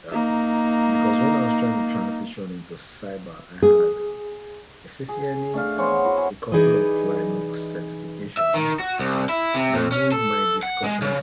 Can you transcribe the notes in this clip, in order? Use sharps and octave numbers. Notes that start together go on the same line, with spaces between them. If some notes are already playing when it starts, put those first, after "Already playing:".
A#3 D#4
G#4
G#4
A3 D4 F5
B3 C5 C#5 G#5
E4 F#4
G#4
E3 D#4 G#4 B4 D5 D#5
E5
D#3
F#4
C2
E4
C3
F2
C#4
A4
F#5
G#3
C#3